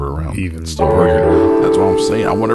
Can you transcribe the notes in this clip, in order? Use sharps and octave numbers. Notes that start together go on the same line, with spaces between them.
A4 C#5 G5 B5
D4 E4 G4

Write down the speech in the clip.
or around. Even still working. That's what I'm saying. I wonder